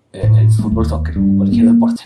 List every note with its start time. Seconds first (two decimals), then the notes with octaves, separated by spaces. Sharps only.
0.23 A2
0.59 A3
0.72 D#2
1.16 G2
1.52 A#3